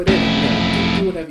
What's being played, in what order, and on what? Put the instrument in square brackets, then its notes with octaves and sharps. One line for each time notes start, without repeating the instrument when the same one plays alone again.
[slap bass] E1 A3 C#4 [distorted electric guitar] F2 E4